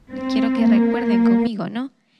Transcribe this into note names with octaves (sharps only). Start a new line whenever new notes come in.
C4
A#3